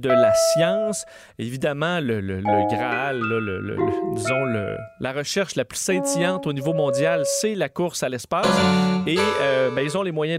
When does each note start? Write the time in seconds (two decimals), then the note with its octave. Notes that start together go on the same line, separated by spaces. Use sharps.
0.10 E5
2.45 D#4 C5 D#5 F#5 G#5
2.91 G4 F#6 B6 D7 D#7
3.21 D#6 F6 E7
3.77 E4 F#4 G4 F5
4.25 E5 E6 F6 C7 C#7 D#7
5.91 C#4
6.62 C#5
8.43 C#2 F#3 C#4 D4 F4 B4
8.56 D3 F#3 D4 D5 F5
9.16 G#4 A4 B4 D5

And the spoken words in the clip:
de la science. Évidemment, le, le, Graal, le, disons, la recherche la plus scintillante au niveau mondial, c'est la course à l'espace. Et euh, ben, ils ont les moyens